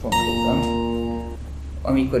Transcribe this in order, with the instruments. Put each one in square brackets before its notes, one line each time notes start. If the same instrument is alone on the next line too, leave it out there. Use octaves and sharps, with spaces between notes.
[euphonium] A#2 [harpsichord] A#5